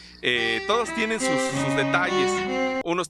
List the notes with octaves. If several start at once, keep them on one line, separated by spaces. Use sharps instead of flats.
G4
E4
C4 G4
C#3 D#4
G3 F#4
C4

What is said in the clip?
eh, todas tienen sus, sus, detalles. Unos